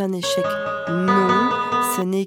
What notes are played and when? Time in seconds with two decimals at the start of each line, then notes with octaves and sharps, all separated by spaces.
0.23 C#5
0.44 G#3
0.66 G#3
0.87 G#3
1.08 B3
1.29 B3
1.51 B3
1.72 B3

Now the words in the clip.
un échec. Non, ce n'est